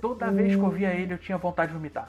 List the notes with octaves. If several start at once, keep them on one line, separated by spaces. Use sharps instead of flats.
G3